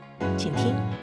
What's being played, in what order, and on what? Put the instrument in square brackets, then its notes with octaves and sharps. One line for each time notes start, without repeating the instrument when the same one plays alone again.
[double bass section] F#2 [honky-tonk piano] E3 G#3 C#4 F#4 B4
[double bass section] F#2 A2 [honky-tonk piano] E3 G#3 C#4 F#4 B4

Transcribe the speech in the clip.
请听